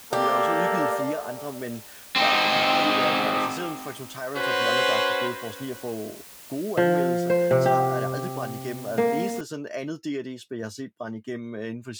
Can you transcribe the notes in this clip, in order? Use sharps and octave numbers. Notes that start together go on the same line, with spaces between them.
A3 A#3 G4 A4 D5
C4 D#4
C#4 F#4 B4 C5
F3
C5
C3
G4
A#3